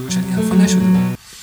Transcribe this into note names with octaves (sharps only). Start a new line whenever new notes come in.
F#3
F#3
A3
F#3
F#3
F#3
B2